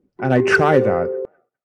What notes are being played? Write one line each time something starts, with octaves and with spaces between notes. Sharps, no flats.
F#4
G4
A4
C5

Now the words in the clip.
and I try that,